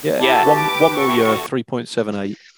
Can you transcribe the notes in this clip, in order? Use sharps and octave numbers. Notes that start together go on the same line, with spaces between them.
E4 G4 A5
F#4 A4
G4 B4
D6
F#4 A4 C#6
E4 G4
F#4
F#4 A4